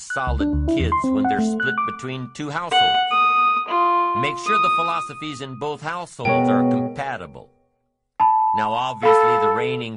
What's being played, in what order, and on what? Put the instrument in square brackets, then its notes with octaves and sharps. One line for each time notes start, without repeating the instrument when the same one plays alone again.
[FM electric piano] F#6
C#2
D4
D2
E4
E2
C6
C4
F#5
A3
F#6
D6
[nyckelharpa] F#5
D#6
F4
D#6
[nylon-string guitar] B2 G#3 [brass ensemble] B3 [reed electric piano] A#4 C#5 [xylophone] G5
[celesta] A5 B5
[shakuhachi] A4 [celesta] F5 B5